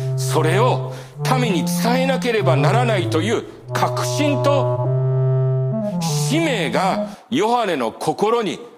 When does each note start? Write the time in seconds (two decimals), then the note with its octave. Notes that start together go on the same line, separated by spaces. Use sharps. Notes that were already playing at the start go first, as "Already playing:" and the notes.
Already playing: C3
1.15 D3
1.46 F3
2.39 C3
2.59 D3
2.70 C3
3.01 A2
3.62 B2
4.77 B2
4.86 C3
5.73 A3
5.82 G#3
5.91 F3
6.00 E3
6.09 D3
6.40 E3
6.71 F3
6.93 G#3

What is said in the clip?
それを民に伝えなければならないという確信と使命がヨハネの心に